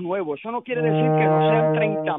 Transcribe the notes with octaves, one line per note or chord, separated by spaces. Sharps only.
D#3